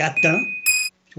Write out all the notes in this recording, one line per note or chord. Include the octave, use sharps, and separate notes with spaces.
D#7
D#7